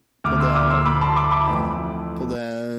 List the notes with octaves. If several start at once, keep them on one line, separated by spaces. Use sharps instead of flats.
D2 D3 A3 D6 F6
C6 E6
D6 F6
C6 E6
B5 D6
A5 C6
B5 D6
B5 D6
F2 E3 A3